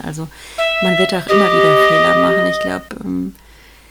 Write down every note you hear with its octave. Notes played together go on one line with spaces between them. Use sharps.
E5
G4 D#5